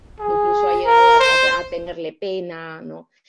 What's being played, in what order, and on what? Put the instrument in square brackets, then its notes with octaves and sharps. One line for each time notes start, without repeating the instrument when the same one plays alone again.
[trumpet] G#4
A#4
C5